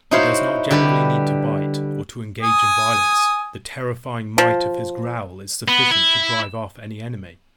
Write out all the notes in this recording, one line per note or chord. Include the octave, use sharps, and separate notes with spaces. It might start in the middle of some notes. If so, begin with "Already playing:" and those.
D#4 E4 F#4 C5 C#5 F5
D3 G3 B4
G#5 D#6
F3
B3
E4